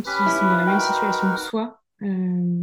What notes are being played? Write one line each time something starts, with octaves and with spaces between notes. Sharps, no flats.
C#4 G4 B4 B5
E4
D#4 F#4 A#4 G5